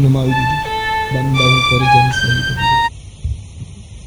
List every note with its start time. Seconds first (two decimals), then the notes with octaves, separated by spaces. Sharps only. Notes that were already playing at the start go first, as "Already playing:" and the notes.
0.27 A5
0.66 A4
1.36 D6
1.81 G#5
2.14 G6
2.58 A#5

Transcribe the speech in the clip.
નમાવી દીધું બંધા હું પરિજન સહિત વિદે.